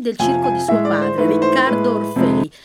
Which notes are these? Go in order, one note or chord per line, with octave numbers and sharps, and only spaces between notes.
F2 C3 F3 G#5
G#5
A2 G#3 E5
D5
C5
G#2 E3 A3 B4
C5
A2 G#3 B4
F2 C3 G#3